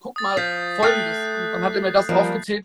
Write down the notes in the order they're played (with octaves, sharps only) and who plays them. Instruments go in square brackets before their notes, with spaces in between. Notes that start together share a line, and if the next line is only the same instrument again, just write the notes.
[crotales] D#6 A6
[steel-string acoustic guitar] F3 [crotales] G6 B6 C7
[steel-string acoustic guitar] A3 [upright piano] G5 F6 A6 [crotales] F#6 C7
[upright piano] F3 G3 [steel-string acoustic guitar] A#3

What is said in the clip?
guck mal, folgendes. Und dann hat er mir das aufgezählt,